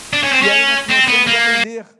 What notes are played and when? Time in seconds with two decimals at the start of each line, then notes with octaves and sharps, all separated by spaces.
0.13 D4
0.23 C#4
0.32 C4
0.42 C#4
0.89 C4
1.08 B3
1.27 A#3